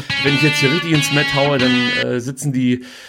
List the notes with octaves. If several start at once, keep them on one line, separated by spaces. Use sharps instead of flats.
C#4
D4
C#4
C#4
B3